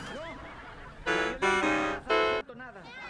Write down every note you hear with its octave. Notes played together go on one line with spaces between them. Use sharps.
E3 F#3 F4 A4 B4
G3 F#4
G#2 C#3 G3 D#4
E3 E4 F#4 A4 C5